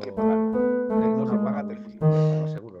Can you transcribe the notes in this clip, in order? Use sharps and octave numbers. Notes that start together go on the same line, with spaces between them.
A3
B3
A3
G#3
D#3